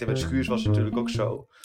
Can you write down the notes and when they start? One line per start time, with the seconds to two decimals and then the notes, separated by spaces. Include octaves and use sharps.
0.08 C3
0.20 E2
0.48 A3
0.65 G#2
0.92 A#3
1.14 A#2